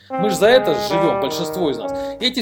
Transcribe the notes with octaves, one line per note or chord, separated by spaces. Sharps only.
C4
G#3
G3
D#3
C#4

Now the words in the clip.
Мы же за это живем, большинство из нас. Эти